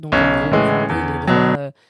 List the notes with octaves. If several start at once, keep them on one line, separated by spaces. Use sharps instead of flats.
B1 C#4
A2 E3 G#3
E2
B2 F#3